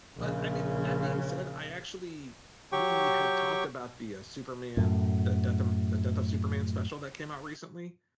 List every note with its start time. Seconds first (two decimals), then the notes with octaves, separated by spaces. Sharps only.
0.18 A#1 C#3
2.72 F#3 G4 G5 C#6
4.77 F#2 A2